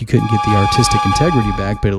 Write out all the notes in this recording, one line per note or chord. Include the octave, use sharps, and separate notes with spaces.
G#5 D6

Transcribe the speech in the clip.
you couldn't get the artistic integrity back, but at